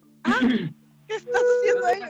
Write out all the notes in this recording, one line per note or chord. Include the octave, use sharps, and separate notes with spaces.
B4